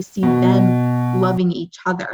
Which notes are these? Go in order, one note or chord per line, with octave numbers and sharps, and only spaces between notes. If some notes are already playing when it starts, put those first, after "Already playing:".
B2